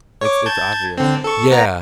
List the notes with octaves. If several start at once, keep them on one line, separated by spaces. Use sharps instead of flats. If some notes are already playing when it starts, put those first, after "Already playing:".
C#5 D6
A5 G6 G#6
D3 C4
A4 C#6
B3 A#5